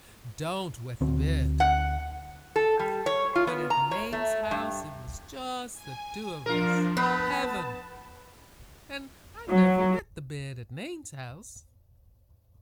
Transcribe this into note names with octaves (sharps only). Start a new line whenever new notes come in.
D2 C4
F#5
A4
G3
C#5
F4
B3
A#5
C#5
A3
G2
G#5
F3 D4 F4 A#4
B3 B4 A5
F#3